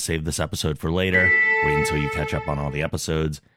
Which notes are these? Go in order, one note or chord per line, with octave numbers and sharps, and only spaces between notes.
A4 B6